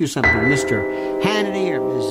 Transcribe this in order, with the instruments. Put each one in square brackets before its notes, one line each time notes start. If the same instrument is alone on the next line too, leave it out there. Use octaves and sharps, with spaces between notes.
[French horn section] E3 G#3 C4 D#4 G4 [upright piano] B6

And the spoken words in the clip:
you something, Mr. Hannity or Ms.